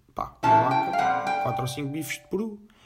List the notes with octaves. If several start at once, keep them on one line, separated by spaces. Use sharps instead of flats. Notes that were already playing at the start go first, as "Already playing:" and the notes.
C3 E3 G#3 C#4 E4 A5
G5
F5
A#2 G3 C4 F#5
G5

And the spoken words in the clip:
Epá, vou lá, compro quatro ou cinco bifes de peru